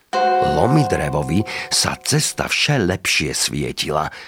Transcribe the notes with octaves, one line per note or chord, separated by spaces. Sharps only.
F#4 C5